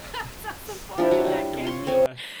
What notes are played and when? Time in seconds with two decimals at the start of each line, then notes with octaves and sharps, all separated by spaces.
0.98 F3 D4 E4
1.11 F#3
1.27 G3
1.64 F4 C#5 C6 C#6
1.87 C4 C#5 G#5